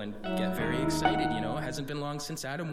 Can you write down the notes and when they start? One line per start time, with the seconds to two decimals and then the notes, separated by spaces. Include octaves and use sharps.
0.24 F#3 E4 E5 F#5
0.58 D#2 G#3 D#4 A#4
1.05 F#5